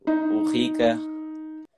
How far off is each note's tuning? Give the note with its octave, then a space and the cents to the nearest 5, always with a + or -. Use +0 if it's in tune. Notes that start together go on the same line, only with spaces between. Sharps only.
D#4 +5